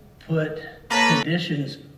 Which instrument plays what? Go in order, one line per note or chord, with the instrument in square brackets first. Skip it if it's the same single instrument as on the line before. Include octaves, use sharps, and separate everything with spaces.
[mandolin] A#3 A4 C#5 [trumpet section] B4